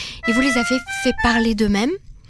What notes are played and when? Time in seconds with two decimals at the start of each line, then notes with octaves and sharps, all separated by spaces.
0.23 E5
0.45 E5
0.55 F5
0.87 G5
1.19 A5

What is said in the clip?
et vous les avez fait parler d'eux-mêmes.